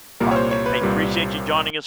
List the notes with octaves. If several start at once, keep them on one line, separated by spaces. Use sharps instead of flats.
C2 A#2 G3 A#3 A#4
C#5
C5
C#5
B4
C2 A#2 G3 A#3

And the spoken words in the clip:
podcast. Hey, appreciate you joining us.